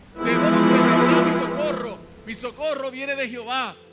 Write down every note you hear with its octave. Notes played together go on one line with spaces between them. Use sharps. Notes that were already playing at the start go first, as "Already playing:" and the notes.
E3 F3 G#3 B3 E4